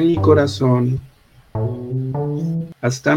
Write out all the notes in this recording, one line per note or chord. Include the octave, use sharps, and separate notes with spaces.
G2
A2
B2
C3
D3
E3